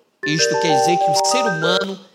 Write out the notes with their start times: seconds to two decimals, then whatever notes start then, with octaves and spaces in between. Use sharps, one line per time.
0.23 G4 A6
0.39 A#4 D5 G6
0.54 G4 A5
0.69 A#4 D5 G5
0.84 G4 G5
1.00 D5 G5
1.15 G4 A#5
1.31 D5 D#6
1.46 G4 G6
1.62 A#4 D5 F6